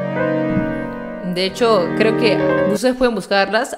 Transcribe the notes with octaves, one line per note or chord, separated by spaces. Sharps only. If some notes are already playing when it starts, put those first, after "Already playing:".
Already playing: C#3 F#3 A#3 D#4 D5
B4
C5
D3 F#3 A#3 D#4 G4
C#5
C5
C#5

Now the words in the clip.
De hecho, creo que ustedes pueden buscarlas.